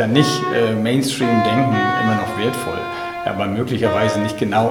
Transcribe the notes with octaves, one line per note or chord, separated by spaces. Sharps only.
F#4
F4
F#4
F4
D#4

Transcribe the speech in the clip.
dann nicht äh, Mainstream denken, immer noch wertvoll, aber möglicherweise nicht genau